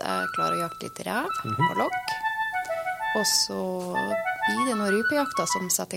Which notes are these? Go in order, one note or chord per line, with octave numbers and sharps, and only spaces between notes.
E6
F#6
E6
F#6
E6
E6
B5
B5
F#5
A5
A5
A5
F#5
E5
F#5
A5
A5
E5
F#5
A5
C#6
E6
F#6
F#6
E6
C#6
B5